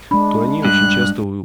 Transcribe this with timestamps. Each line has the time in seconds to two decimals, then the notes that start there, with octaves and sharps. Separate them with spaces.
0.11 G#3 D4 B5
0.65 G2 F#6